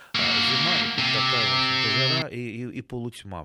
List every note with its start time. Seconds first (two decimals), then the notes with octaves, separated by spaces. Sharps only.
0.15 A#3 F#4
0.99 C3